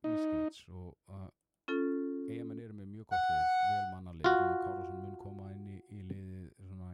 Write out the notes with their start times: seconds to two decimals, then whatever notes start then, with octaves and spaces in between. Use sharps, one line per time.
0.04 D#4
1.68 C#4 F4 A4
3.11 F#5
4.24 F4 F#4